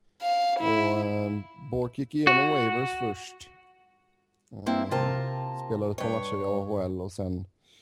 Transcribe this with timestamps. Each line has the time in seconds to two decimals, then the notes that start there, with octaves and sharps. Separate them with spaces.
0.22 F5
0.59 E4
2.27 F#4
4.66 A#3 C4 E4
4.91 C3 F4 A#4 A5
5.98 G2 C#5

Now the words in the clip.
Och uh, Bork gick igenom waivers först. Uh, spelade ett par matcher i AHL och sen